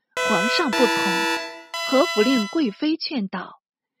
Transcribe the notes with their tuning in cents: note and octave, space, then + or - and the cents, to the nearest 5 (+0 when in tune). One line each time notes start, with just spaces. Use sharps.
B4 +30 E5 +0
E4 +10 B4 -40 A5 +0
E5 +30 B5 +25